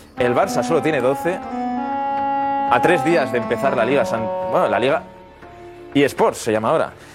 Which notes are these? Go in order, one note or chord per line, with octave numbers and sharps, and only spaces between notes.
C4
B3
C4
C#4
C4
A#3
B3
C#4
C4
A3
A3
G3
G3
F#3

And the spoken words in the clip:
el Barça solo tiene 12 a tres días de empezar la Liga San- bueno, la Liga eSports se llama ahora.